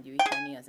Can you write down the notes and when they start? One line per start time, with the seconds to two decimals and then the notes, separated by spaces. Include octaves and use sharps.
0.19 G5
0.26 G#4
0.32 G#5